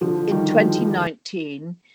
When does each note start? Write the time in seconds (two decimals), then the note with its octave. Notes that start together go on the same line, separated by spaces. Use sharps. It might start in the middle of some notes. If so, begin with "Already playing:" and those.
0.01 D3 F3
0.30 D#3 G3
0.60 F3 G#3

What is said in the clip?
in 2019,